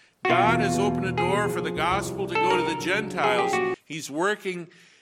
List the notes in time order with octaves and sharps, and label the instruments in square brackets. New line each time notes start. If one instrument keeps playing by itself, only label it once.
[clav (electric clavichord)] F#4
[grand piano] B2 [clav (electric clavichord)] F4
[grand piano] E2
E2
B2
E2
B2
[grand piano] E2 [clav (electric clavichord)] G#4
[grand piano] B2
F3
F3
C2
C2
G3
G3
[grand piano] D4 [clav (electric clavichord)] A4
[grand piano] D4 [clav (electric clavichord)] A#4
[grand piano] F#3
F#3
C#3
F#3
[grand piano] F3 [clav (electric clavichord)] G#4
[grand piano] C#4 [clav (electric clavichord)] G4
[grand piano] A#2 [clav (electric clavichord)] F#4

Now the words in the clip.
God has opened a door for the gospel to go to the Gentiles. He's working